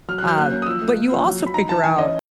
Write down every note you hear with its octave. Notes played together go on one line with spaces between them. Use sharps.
F#3 F6
F#6
F#3 G6
A#3 F#6
C#4
D#6
F3 E6
A3
A#3
F3
F#3
F#3
B5
D#4 A#5
E3 A5
E3 G#5
C#4 D#5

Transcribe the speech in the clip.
Uh, but you also figure out